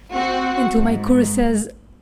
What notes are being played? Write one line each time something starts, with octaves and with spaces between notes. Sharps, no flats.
C4 F#4
G#2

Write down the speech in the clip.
and to my courses.